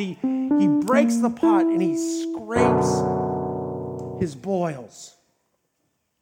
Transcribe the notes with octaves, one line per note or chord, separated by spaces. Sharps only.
C4
D4
A#3
E4
F#2 B2 D3